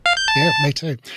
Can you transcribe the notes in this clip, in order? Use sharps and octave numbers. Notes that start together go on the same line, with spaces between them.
F5
G6
A5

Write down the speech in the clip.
Yeah, me too.